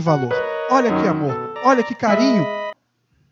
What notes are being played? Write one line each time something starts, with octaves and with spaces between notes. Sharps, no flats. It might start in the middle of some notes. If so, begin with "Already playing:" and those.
F#4 F#5
A#4 B4 C#5 D#5
F#2 D#3
B2 A4
D5 A#5
G#3 D#5 E5 B5